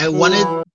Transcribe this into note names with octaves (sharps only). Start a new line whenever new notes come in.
F#3
E4
E3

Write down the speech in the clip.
I wanted